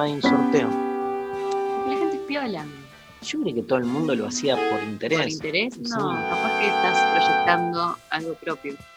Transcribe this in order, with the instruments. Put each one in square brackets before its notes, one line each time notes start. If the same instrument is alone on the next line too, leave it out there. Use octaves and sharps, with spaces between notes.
[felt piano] B3 C#4 B6 [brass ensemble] G4
[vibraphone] B3
[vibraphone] E4 A4 F#5 [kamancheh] G#4 G#5
[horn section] F#2 A3 B3 G5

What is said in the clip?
hay un sorteo. Porque la gente es piola. Yo creí que todo el mundo lo hacía por interés. ¿Por interés? No, Sí. capaz que estás proyectando algo propio.